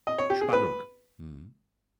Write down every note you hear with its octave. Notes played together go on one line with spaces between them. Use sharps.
D#5
C#5
G4
G#4
B4